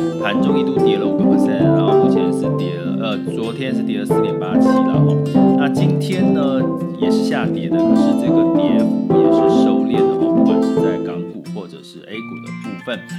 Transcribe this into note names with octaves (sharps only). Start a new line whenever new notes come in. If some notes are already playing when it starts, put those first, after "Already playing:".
Already playing: E3
C5
C4
G3
A4
E3 G4
D4
G3 C4
D4
D3 E4
G4
G3 C4
A4
D3 C5
G3 C4
E3 A4
A3 C4
E3 A4
A3 C4
C5
D3
G3 C4
D3
G3 C4
E3 C5
A3 C4 A4
E3
E4
A3 C4
D4
E3 E4
D4
A3 C4
E3 G4
E4
G4
A3 C4
E3 G4
E4
A3 C4
A4
E3 A4